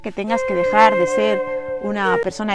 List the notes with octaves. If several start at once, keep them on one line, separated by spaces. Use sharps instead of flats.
C5
A#4